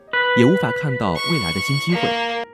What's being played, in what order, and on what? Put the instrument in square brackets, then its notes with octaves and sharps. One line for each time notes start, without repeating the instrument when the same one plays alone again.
[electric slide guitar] B4
[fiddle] C#6
A#3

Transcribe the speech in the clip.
也无法看到未来的新机会。